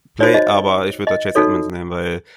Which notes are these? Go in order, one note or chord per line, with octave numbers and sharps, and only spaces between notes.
D#4 F#4 C5 C#5
D#5
D#5
D#4 F#4 A4 C#5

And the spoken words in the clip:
Play, aber ich würde da Chase Edmonds nehmen, weil